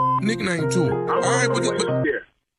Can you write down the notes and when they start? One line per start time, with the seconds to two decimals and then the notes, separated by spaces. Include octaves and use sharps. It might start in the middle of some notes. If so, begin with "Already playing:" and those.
Already playing: C3 C5
0.27 F3
0.58 C3 A#4
0.75 A#4
0.92 F3 G#4
1.07 A#4
1.16 C5
1.24 C3 A#4
1.33 C5
1.42 A#4
1.50 C5
1.56 F3 A#4
1.67 C5
1.75 A#4
1.88 C3 D#5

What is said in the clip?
nickname too. All I'm right, on but, but up there.